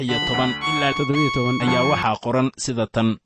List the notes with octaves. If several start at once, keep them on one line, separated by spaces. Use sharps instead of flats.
D3 B5
F3
D2 D3
C#6
C#6
D3
F2 F3 C#6